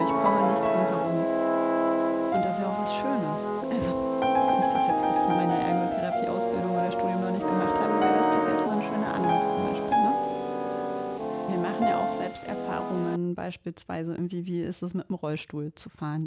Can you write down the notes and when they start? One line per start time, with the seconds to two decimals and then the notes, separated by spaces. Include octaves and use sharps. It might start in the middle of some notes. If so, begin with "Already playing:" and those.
Already playing: C#3 E3 A3 C#4 E4 A#5 B5
0.09 C#6
0.26 B5
0.41 F5
0.63 E5
1.05 E3 G#3 C4 E4 E5
2.31 E2 B2 G#3 F5
3.59 E3 A3 C4 E4
4.22 G5
4.35 G#5
4.48 G5
4.62 G#5
4.75 G5
4.85 C3 F3 A#3 D#4 G#5
5.03 G5
5.16 G#5
5.30 G5
5.49 F#5
5.70 F5
5.91 E5
6.12 A#2 F#3 A#3 F5
6.76 F5
7.39 D3 F#3 A#3 D#4
8.01 F#5
8.66 C#3 E3 G#3
9.24 G#5
9.29 G5
9.92 F#2 D3 G3 B3 G#5
11.19 D3 F3 A3 C4 F4
11.82 F5
12.46 E3 G#3 B3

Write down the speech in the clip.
Ich komme nicht drum herum. Und das ist ja auch was Schönes. Also, wenn ich das jetzt bis meiner Ergotherapie-Ausbildung oder Studium noch nicht gemacht habe, wäre das doch jetzt mal ein schöner Anlass zum Beispiel. Ne? Wir machen ja auch Selbsterfahrungen, beispielsweise irgendwie, wie ist es mit dem Rollstuhl zu fahren